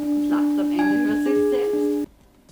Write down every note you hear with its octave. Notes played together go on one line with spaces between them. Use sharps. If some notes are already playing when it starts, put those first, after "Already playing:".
Already playing: D4
D4
D4 G#5
G#4
D4